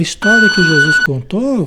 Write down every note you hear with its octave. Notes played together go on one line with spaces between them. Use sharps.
F#6